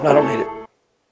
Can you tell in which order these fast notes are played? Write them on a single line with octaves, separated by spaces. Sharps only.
A3 G#4 E4 A4